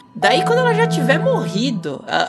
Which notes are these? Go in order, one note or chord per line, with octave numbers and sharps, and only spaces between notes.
E3 F3 A3 F#5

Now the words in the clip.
Daí, quando ela já tiver morrido,